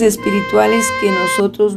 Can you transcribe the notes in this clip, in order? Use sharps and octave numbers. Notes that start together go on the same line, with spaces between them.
C5
C5
C5